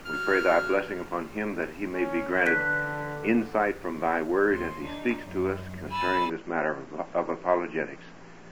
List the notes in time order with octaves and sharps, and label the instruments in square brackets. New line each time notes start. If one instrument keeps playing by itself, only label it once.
[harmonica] F#3 F6
[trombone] C#4
[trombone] D3 [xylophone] B4 F#6 B6
[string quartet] D#2 C6
D4 D#4
F#2
[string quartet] G#5 E6 A6 [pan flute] B5